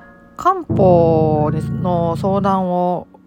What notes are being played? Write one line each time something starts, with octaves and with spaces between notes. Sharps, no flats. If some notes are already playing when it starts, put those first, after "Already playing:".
E2 A2 C#3 E3 F3 A3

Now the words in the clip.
漢方の相談を